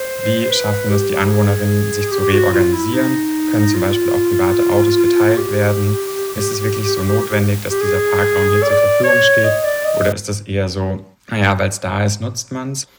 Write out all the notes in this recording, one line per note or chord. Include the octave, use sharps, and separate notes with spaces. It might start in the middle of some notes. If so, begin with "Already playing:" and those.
Already playing: C5
B4
G4
G#4
G4
F#4
F4
E4
D#4
F4
G4
G4
G#4
D5
C#5
D#5
D5
D#5